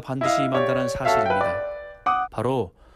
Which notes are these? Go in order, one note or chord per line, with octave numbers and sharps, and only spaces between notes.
E4 D#5 F5
G4 C#5 D5
F#4 A4 C#5 E5 F5
B4 G5
D5
F#5 D6 D#6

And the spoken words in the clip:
반드시 임한다는 사실입니다. 바로